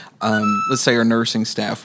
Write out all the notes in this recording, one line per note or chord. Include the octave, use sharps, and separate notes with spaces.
D#6
F#6
E6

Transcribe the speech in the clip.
Um, let's say our nursing staff.